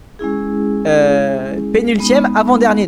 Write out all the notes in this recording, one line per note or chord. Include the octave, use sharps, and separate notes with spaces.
G#3 C#4 E4 G#4
G#3 B3 D#4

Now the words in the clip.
Euh, pénultième, avant-dernier.